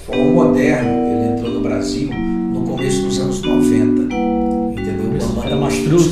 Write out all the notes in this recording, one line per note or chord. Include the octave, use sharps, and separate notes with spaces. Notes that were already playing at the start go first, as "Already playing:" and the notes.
B3 D4 G4 B4
B3 E4 A#4 D5 F#5
B3 D4 G4
F#3 A#3 E4
G3 C#4 F#4
B3 D4 F#4
G3 A#3 E4 B4 F#5
G3 C#4 F#4
A#3 D4 G4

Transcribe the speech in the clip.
forró moderno, ele entrou no Brasil no começo dos anos 90, entendeu? Quando era Mastruz